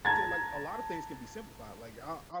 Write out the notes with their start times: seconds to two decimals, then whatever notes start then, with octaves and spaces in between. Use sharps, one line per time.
0.05 A5 A#5 G#6 A6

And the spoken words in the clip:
then like a lot of things can be simplified. Like I, I